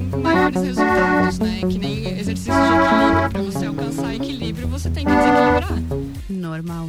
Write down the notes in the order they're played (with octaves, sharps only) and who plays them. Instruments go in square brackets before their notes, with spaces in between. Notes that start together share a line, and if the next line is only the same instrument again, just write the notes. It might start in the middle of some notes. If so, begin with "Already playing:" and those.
Already playing: [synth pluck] F#2
C#3
[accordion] E4
[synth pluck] F#3 [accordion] D4 F#4
[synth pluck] F#3
[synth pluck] A3 [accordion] D4 F#4
[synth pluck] F#3
F#2
A3
F#3
C#3
F#3
F#2
[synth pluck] F#2 [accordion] C#4 E4
[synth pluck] F#2
A3
F#2
G3
C#3
C#3
C#3
C#3
E2
E2
E2
[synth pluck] G3 [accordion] B3 D4
[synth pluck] C#3
E2
E2
C#3